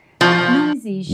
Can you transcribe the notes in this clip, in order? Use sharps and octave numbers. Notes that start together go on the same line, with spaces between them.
F3